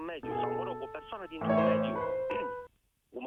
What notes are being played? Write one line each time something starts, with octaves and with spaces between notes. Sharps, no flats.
B2 A4
G#4
A4
A2 E3
C#5
C5
C#5
B4
C5
B4